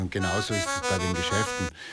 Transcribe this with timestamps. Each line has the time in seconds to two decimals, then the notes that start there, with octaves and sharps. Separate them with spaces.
0.19 F#4
0.51 E4
0.66 C#4
0.83 B3
0.99 A3
1.14 B3
1.30 C#4
1.46 B3